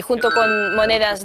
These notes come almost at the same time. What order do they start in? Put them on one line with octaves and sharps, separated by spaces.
F#6 E6 G6 E7